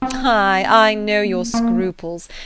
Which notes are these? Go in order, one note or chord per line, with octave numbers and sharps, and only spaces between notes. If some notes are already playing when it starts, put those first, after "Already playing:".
C4
A#3
A#3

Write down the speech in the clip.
Ay, I know your scruples.